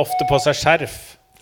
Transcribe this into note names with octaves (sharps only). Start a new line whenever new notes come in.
F#5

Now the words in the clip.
ofte på seg skjerf.